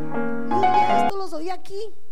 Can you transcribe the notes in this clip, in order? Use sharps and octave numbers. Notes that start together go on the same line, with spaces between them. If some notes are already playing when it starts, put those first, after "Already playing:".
Already playing: D#3 A#3 C#4
A#3 C#4
A#2 G#5
F#5
G#5
G#3 B3 F5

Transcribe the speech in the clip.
y un día esto los oí aquí,